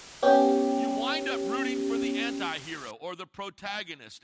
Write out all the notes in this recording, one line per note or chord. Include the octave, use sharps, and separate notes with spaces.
B3 C#4 G4